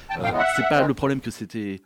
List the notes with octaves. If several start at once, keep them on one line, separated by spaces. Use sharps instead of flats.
E2 G5 A5
F5 G5
C#3 E3 G#3 B3
E5 F#5
F#2
D#3 G#3 C4
F#2